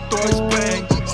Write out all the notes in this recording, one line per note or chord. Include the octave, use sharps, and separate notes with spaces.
A3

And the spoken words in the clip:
Toys Bang.